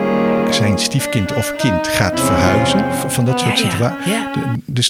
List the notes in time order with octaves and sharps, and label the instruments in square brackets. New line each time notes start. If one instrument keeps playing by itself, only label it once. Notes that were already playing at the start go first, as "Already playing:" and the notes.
Already playing: [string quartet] D#3 G3 A#3 C#4 F4 [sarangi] G#4
[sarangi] D4
D4
D#4
[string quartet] E2 C3 F3 G#3 C#4 [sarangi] E4
[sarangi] F4
C4
B3
C4
C#4